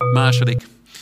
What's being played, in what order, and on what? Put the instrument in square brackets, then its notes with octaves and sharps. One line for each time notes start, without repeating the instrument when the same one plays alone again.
[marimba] B2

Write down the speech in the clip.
Második,